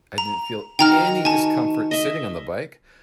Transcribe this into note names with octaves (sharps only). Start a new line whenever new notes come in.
A#5
D#3 F#4 G5 A#5 D6 F6
G#5 A5 C#6
D#5 E5